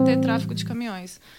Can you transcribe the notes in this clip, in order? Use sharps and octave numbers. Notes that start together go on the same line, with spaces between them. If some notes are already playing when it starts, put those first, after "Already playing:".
Already playing: A2 E3 G3 C4